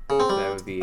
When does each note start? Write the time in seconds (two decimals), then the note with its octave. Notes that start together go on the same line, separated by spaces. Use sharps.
0.10 C#3
0.20 C4
0.30 G3